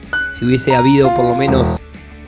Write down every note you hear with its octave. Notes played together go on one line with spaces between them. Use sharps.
F#6
A#5
F4
E1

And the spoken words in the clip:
si hubiese habido por lo menos